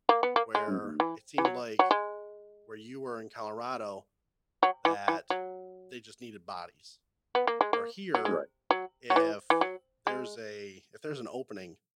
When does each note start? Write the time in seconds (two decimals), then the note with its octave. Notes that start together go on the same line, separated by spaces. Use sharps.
0.09 A#3
0.23 B3
0.36 A#3
0.55 G#3
1.00 E3
1.38 E3
1.45 F#3
1.79 F#3
1.91 G#3
4.63 F#3
4.85 E3
5.08 E3
5.30 F#3
7.35 B3
7.47 A#3
7.61 G#3
7.73 A#3
8.15 F#3
8.25 G#3
8.71 F#3
9.10 F#3
9.16 E3
9.50 E3
9.61 F#3
10.07 G#3